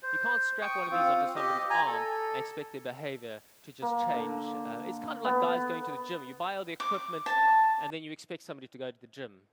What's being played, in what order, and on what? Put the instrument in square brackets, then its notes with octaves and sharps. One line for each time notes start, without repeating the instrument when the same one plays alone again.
[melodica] C5
G5 C#6 D#6
C4 F4
G4 D#5
G#5 A#5
A4
[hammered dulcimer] A#3
D3
B3
[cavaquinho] D6
A5